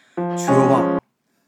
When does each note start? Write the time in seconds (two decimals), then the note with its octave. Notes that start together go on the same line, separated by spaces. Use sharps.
0.17 F3
0.48 G#3 C#4
0.77 F3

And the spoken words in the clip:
绝望。